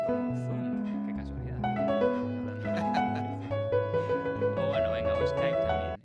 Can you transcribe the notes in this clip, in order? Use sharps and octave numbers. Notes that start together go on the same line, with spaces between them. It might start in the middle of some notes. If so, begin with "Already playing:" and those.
Already playing: E5
B3 B4
B2
B3
G#3
C#4
C#2
B2
G#3
F#5
C#4 E5
C#5
B3 B4
G#2
G#2
G#3 E5
G#5
B3
F#5
G#2
C#4
G#2 C#5
G#2 B4
E3 B4
B4
C#4
B4
G#2
B4
E3 C#5
E5
E2
C#5
E2 C#5
C#5
C#3 B4
C#5
E3
E5
E2
F#5